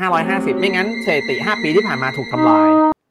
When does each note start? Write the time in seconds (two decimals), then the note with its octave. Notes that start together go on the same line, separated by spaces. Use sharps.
0.11 C3 F#3 A3
0.62 A#3 B6 C7
2.34 D#4